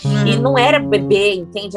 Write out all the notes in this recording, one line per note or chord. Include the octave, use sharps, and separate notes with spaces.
C#3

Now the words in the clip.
Uhum. E não era bebê, entende?